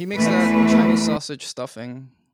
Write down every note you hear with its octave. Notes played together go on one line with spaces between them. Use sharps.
E2 E3 A3 B4